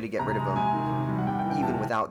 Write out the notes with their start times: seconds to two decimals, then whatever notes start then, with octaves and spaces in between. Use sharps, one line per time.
0.19 C3 A#5
0.38 G#3
0.56 C3 G#5
0.74 D#3
0.91 C3
1.09 G3
1.18 F#5
1.27 C3 G5
1.39 G5
1.44 E3
1.50 G5
1.63 C3 A5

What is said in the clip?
to get rid of him even without